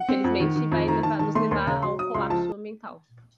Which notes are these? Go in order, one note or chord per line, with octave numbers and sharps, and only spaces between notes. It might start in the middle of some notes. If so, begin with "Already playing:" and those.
Already playing: F#5
C4
F2
D#3
D#3
F2
D#3 A#5
D#3 A5
D#3 A5
A3 C6
D#2 C6
C#3 A#5
F#3 C6
F#3 D#6
C#2 C6
F3 A5